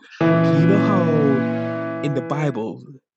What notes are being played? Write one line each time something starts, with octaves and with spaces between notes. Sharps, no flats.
A#2 E3 C#4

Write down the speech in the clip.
you know how in the Bible